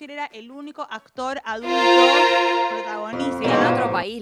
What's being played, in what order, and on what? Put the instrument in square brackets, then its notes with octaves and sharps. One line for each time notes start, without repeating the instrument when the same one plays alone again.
[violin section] F4 A#4 C5 A#5
[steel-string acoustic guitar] F2
G#2 B2 D3 E3 F#3 A#3
A2 F3